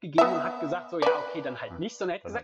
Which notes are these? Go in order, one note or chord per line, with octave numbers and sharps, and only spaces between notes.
B3 E5
B4 D5